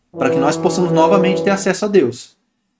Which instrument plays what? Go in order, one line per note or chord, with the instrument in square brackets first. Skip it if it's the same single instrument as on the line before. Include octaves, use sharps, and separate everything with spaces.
[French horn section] F#2 E3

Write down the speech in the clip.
para que nós possamos novamente ter acesso a Deus.